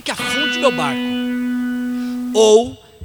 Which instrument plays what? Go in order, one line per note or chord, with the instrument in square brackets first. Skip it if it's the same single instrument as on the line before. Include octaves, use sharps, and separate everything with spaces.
[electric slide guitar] B3 B4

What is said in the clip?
que afunde meu barco. Ou